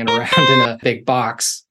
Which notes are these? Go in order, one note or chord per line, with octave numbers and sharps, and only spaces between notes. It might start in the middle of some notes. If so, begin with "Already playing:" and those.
A#4
C5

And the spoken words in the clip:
and around in a big box.